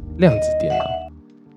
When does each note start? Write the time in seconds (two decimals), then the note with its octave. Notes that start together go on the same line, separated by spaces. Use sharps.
0.27 D#5
0.70 E5 F#5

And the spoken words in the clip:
量子电脑。